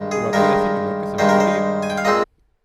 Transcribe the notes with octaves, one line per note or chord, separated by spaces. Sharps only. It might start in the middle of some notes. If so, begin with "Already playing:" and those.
Already playing: G2 D#3 G#3
G#4
G2 D#3 G#3 A#4
G2 D#3 G#3 C5
A#4
C5
G#5
G5
F5
A#2 G#3 C4 D#5